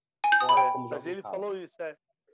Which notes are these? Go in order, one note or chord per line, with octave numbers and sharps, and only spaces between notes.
G#5
G6
D#6
B5
G5